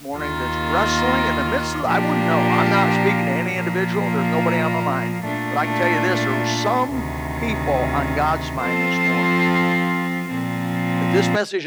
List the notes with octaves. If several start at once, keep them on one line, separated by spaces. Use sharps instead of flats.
D#2 D#3 A#3 F4
A#2 F3 A#3 D4 G4
A#2 F3 A#3
A#2 A3 D4
D2 C3 D#3
F3 C4 F4 A4 C5
A#2 F3 C4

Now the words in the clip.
morning that's wrestling in the midst of, the, I wouldn't know. I'm not speaking to any individual. There's nobody on my mind. But I can tell you this there were some people on God's mind this morning that this message